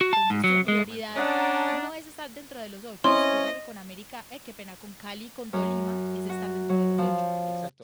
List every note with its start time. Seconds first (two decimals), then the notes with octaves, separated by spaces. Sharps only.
0.01 F#4
0.13 A5
0.30 G#2
0.44 F#3
0.68 G#3
1.16 C#4 D4 D5 D#5 F#5 A5 A#5
3.04 C4 C#4 E4 D#5 C6
5.53 F#2
6.29 F#4
6.69 F#3
6.98 F3